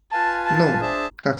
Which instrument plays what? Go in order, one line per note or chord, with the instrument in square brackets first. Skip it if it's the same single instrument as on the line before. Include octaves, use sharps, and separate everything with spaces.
[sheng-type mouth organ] F4 B4 F5 G#5 [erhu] A5
[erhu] A5
[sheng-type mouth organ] D4 G#4 C5 E5 A5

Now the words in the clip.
ну, как